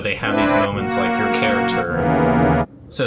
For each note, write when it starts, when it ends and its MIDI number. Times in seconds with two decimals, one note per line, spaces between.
0.23 0.64 60
0.23 0.64 62
0.23 0.64 64
0.23 0.64 71
0.73 1.81 58
0.73 1.81 66
1.86 2.61 39
1.86 2.61 49
1.86 2.61 52
1.86 2.61 58
1.86 2.61 59